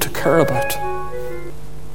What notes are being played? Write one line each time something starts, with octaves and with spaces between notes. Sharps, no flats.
C#5
C#5
G#5
F#4
B4
F4